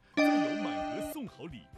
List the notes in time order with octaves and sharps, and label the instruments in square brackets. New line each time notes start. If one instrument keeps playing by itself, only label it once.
[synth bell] D4 D#5 G5